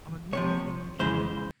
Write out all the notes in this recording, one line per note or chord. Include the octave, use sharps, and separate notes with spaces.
C2 C3 F3 C#5
F2 C#3 E3 G#3 C5